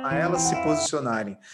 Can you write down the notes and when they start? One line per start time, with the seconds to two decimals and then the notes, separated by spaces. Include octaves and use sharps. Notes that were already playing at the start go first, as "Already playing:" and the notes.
Already playing: C4
0.11 E3
0.33 C4 G5
0.45 F#5
0.54 E4 F5
0.65 E5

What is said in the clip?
a elas se posicionarem.